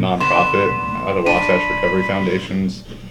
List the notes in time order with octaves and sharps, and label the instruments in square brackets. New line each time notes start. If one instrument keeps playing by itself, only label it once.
[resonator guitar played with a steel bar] D3 B3 [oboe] B4 [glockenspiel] C6 E7
[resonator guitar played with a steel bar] D4 [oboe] B5 [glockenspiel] D#7